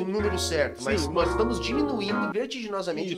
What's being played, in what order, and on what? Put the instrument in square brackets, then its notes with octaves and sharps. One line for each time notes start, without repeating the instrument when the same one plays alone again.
[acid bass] E2 [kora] F4 C#5
[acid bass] E2
[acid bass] C2 [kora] A#2 F#4 A#4
[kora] G4 G#4
[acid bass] G#3 [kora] B3 C#4 D#4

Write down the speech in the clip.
nu- o número certo, mas Sim, nós mas- estamos diminuindo vertiginosamente Isso.